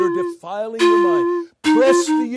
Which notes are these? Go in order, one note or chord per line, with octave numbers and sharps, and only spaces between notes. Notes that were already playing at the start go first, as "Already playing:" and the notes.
Already playing: F4
F4
D#4
F4
D#4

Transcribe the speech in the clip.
are defiling your mind? Press the